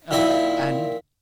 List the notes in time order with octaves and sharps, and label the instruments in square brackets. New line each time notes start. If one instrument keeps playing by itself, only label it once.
[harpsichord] A#2 D#3 C4 E4 A#4 B5